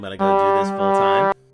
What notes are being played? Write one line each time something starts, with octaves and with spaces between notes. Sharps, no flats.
G3
G3